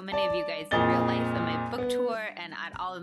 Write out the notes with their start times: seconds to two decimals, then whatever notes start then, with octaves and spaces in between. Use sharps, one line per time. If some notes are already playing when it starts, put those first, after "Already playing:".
0.12 D5 A5
0.71 F2 A#2 G#4 D#5 A6 G7
1.78 B3